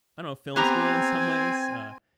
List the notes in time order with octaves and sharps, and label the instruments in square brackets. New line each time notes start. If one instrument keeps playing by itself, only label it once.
[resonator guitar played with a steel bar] B3 G4 A#5 [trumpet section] C4 [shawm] G#5